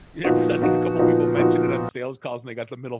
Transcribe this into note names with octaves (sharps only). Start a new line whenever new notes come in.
A#2 F3 B3 D#4 F#4
A#2 F3 B3 D#4 F#4
A#2 F3 B3 D#4 F#4
A#2 F3 B3 D#4 F#4